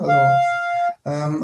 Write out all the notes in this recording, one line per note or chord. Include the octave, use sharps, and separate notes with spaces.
F5